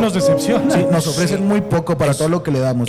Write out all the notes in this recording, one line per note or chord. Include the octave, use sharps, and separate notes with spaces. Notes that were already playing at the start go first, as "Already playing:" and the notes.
D#3 C#4 C#5
C#5
C#3 G#3 C#4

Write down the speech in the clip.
nos decepciona. Sí, nos ofrecen Sí. muy poco para todo lo que le damos.